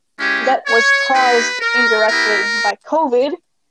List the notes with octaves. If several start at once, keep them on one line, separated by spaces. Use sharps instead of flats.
G#3 C#4 E4 G4
C#5
A#3 D#4 G4 B4
A#4
B3 E4 G4 A#4